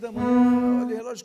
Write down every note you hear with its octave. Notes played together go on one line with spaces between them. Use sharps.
B3